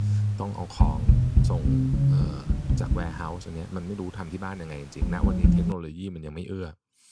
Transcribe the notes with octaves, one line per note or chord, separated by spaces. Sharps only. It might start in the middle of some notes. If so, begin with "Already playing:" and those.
Already playing: G#2
A#2
B2
B2
C3
C#3
D#3
D3
B2
D#3
F3
F#3
F3